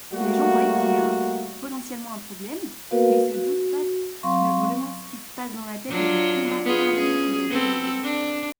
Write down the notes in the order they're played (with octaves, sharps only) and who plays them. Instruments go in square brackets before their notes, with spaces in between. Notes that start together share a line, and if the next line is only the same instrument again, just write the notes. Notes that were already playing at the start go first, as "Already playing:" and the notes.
[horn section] G3 A3 A#3 F#4
[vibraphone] A#3 B3 F#4 A#4 B4 F5
F#4
F#3 C4 F5 C6 C#6
[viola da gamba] F#3 D4 F4
B3 F4 G#4
C#4 G#4
B3 C4 A4
D4